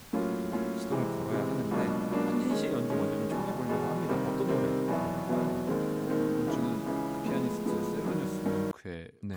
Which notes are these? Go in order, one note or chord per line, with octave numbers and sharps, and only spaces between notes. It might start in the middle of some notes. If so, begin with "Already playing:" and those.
A2 F#3 A#3 C#4 F4
A2 F#3 A#3 C#4 F4
C3 E3 G#3 C4
C3 E3 G#3 C4
C#2 B2 F#3 A#3 D4
C#2 B2 F#3 A#3 D4
D#3 G#3 C#4
D#3 G#3 C#4
E2 B2 G#3
E2 B2 G#3
C3 D#3 G3 C4
C3 D#3 G3 C4
E2 B2 F#3 B3 E4
E2 B2 F#3 B3 E4
D#2 D#3 G#3 C4
D#2 D#3 G#3 C4
C#2 C#3 E3
C#2 C#3 E3
A2 F3 G#3 B3
A2 F3 G#3 B3
G2 D#3 F#3
G2 D#3 F#3